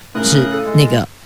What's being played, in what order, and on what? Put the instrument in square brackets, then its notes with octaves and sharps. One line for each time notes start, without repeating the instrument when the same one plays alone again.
[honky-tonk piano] A2 [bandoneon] C#3 D#6 F#6 [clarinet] A#4
[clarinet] A4
[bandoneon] G#3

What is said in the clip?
是那个